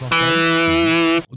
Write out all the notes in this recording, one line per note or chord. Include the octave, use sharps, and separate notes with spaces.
E3